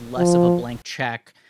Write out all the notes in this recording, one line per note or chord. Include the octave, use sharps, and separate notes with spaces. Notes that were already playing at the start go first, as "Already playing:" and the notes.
F3